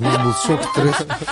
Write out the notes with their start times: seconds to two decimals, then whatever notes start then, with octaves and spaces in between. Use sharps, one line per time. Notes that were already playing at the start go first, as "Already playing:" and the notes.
0.04 G4 D#5 F5
0.18 G4 E5
0.47 D#4 B4 G#5 D#6
0.66 C6
0.87 F#4 F#5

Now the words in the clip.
У нас был шок, стресс.